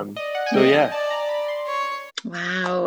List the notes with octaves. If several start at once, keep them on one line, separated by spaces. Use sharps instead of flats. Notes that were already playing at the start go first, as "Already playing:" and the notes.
D5 D#5
F#5
G#5
D#5 G5
G#5
D5 A5
A#5
B5
C6
C#5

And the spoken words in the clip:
um so yeah. yeah. Wow.